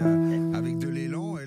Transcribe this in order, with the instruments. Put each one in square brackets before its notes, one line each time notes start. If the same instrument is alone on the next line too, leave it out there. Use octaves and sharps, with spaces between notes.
[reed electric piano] E3 E4